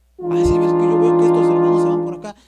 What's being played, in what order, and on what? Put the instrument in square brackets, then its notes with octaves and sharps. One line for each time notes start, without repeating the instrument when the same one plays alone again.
[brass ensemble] E3 G#3 D4 D#4 F4